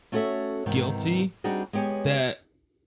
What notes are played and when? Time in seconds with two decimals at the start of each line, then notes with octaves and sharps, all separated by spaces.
0.12 A3 C#4 F#4 A4 C#5 E5
0.66 G#2 C3 D#3 E3
1.44 G3 C4 D4 D#4 F#4 G#4
1.73 G#3 B3 G4 C#5 G#5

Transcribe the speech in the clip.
guilty that